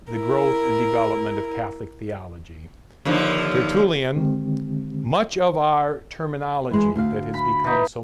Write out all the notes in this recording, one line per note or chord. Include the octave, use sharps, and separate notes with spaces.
E4 A#4
D#2 D3 F3
D3 D#3 G#3 C4 G4
E3 G#3
D2 F5
B5
E3 D#4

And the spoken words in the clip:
the growth and development of Catholic theology. Tertullian, much of our terminology that has become so